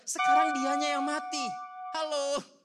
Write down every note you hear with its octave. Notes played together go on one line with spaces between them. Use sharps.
F#5 D6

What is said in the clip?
Sekarang dianya yang mati. Halo,